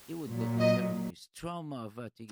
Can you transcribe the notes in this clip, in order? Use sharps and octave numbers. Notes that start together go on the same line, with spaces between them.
A#2 F#3
D#5